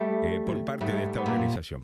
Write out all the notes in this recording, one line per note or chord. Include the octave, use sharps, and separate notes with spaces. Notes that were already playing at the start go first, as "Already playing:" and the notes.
Already playing: G3 A3
G#2 G3 A3
B3
A#2 A#3 C4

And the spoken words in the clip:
eh, por parte de esta organización.